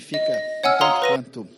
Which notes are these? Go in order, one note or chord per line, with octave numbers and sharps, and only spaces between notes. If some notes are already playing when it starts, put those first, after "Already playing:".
D#5
A#6
C#5 F#5 G#5 E6 F6
C#5 F5 A#5 C6 D#6
B4 A#6 D#7